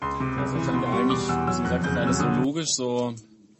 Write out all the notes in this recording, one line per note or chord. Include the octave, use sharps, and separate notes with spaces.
C#2 C6
C3
C#2
E3
B2 C6
C6
G3 C#6
E2 D6
E2 E6
F#3 E6
F2 F#6
C#3 G6
F#6
F#3 E6
D3 D#6